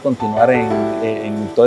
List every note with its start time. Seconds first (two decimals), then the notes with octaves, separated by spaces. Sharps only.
0.20 F#5 A5
0.37 D5 F#5
0.54 F#4 A4
0.70 E4 G4